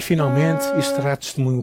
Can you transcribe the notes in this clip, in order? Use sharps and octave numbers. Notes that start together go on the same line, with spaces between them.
C#4